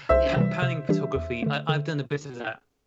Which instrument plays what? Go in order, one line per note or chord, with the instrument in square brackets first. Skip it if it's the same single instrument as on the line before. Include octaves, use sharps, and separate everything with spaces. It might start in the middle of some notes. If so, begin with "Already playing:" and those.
[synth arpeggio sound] C2 [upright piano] C5 E5
[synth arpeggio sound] C3 E3 G3
C3
E3 G3 D4 G4
E2
D3 A3
D3